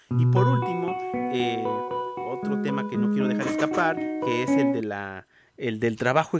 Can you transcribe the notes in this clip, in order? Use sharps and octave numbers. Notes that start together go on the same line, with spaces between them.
B2
B4
F#4
F#4
B3
F#4
B4
B4
F#4
G#3
B4
G#3
D#4
D#4
F#4
D#4
B4
C#4